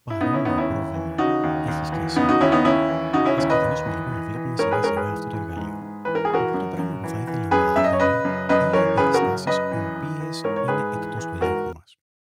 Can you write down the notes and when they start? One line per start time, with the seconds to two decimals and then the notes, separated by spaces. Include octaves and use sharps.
0.10 E4
0.21 C#3 B3 D#4
0.33 C#4 E4
0.45 D#2 B3 D#4
0.58 C#4 E4
0.70 D#2
0.94 E3
1.18 C#3 D#4 F#4
1.43 D#2
1.68 D#2
1.92 E3
2.16 C#3 B3 D#4
2.29 D#4 F#4
2.40 D#2 C#4 E4
2.52 B3 D#4
2.65 D#2 C#4 E4
2.89 E3
3.13 C#3 D#4 F#4
3.25 C#4 E4
3.38 D#2 C#4 E4
3.50 B4 D#5
3.62 D#2
3.86 E3
4.12 E3
4.36 E3
4.59 G#2 A#4 C#5
4.71 G#4 B4
4.84 G#2 A#4 C#5
4.97 G#4 B4
5.08 E3
5.33 E3
5.56 G#2
5.81 G#2
6.05 E3 B4
6.15 A#4
6.25 G#4
6.30 E3 F#4 A#4
6.54 F#2
6.79 F#2
7.04 E3
7.27 E3
7.51 F#2 G#4 B4
7.76 F#2 E5
7.84 D#5
7.93 C#5
8.00 C#3 B4 D#5
8.25 F#2
8.49 F#2 B4 D#5
8.73 E3 A#4 C#5
8.97 C#3 G#4 B4
9.14 F#4 A#4
9.22 F#2
9.46 F#2 B4 D#5
9.71 E3
9.95 E3
10.20 E3
10.44 G#2 A#4 C#5
10.56 C#5
10.68 G#2 G#4 B4
10.93 E3
11.17 E3
11.41 G#2 F#4 A#4